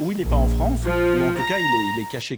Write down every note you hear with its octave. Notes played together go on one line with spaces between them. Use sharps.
A#1
F3
A#5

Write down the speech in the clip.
Oui, il n'est pas en France, ou en tout cas il est il est caché